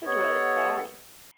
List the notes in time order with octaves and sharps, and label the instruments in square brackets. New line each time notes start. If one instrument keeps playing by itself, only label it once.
[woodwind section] B3 G4 A4 C#5 D#5 F#5